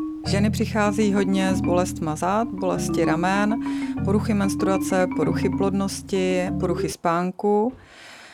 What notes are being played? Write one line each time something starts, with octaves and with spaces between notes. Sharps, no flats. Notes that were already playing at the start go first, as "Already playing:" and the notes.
Already playing: D#4
F2 C3 E3 G3
D4
C4
C#4
D#4
C4
E2 B2 G#3 C#4
D4
D4
C#4
D2 D3 F3 G#3 F4
E4
D#4
C#4
C#4
C#4
C4
F2 C3 E3 G#3
D4
D#4
D4
C4
C4
C#4
F2 D3 F3 C4
C#4
C4
C#4
C#4
D4
D#2 D3 F#3 D4
F#4
G4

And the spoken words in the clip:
Ženy přichází hodně s bolest mazat, bolesti ramen, poruchy menstruace, poruchy plodnosti, poruchy spánku,